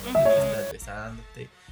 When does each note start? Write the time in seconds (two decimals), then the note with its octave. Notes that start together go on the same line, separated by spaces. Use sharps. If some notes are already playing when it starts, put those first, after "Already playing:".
0.15 E5
0.25 C#5